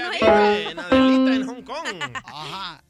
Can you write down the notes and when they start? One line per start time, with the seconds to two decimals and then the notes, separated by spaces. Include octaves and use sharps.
0.22 A3
0.27 G#3
0.92 C4